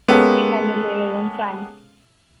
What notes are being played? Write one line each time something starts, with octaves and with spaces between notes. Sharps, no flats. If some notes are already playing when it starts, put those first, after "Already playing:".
G#3 A#3 B3 C#4 G4 A4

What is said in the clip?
Lengane leyo yomfana.